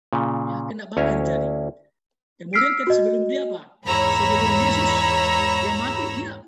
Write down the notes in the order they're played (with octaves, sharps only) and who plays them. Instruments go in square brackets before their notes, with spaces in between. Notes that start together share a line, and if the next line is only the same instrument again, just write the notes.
[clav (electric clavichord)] A#2 C#3
D2 C#4 E4 C#5 G#5 A#5
[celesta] E6 F6 B6 C7 D7
F#4 D#5
[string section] E2 G#2 C#5 A#5 B5 E6